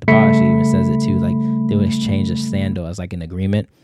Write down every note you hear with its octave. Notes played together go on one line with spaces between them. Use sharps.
C#3 G3 A3 B5 B6 C#7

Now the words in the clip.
The Bible actually even says it too. Like they would exchange a sandal as like an agreement.